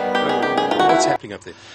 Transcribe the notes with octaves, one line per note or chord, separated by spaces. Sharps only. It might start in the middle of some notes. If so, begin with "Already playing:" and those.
Already playing: D#3 G3 B3
G4
G#4
G4
G#4
F4
F#4
E4